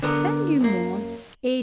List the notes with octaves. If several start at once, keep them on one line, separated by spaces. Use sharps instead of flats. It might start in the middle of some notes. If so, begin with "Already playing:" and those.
D3 B3 A#4
F#2 A#3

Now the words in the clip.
fin du monde est